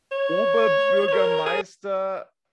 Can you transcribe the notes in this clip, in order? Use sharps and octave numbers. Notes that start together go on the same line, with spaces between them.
C#5
C#5
A#4
G#4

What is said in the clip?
Oberbürgermeister